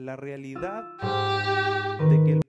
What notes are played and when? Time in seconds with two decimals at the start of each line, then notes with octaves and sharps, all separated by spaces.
0.55 F4 E6
1.02 G#2 G4
1.99 D#3 A#4 B4